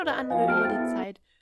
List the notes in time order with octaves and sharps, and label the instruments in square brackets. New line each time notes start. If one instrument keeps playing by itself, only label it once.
[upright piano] B4 D#5
[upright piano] F3 B3 F#4 [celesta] F5 G#5
[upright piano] F#4 C5 A5 [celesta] G5 F6 D7
[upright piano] B3 E4 A4 [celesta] A6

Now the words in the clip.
oder andere über die Zeit